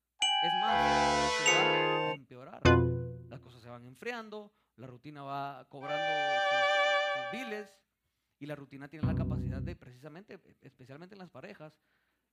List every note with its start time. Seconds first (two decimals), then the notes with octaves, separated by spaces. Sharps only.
0.22 G5 G#5 D7 F#7
0.68 D2 A3 B4 F5
1.46 D#3 F4 G#4 C5 A5 C#7 F7
2.65 F2 B2 F4 B4
5.86 D5 G5
9.03 C2 F#2 B2